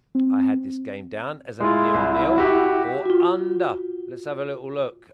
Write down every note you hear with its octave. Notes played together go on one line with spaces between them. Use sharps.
C4
G#3 E4 F4
C2
F#4 G4
F4 F#4